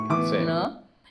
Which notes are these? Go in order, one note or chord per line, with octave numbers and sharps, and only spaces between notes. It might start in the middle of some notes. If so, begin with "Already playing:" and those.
Already playing: A2 C#6
E3 B3 D6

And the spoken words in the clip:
Sí. ¿no?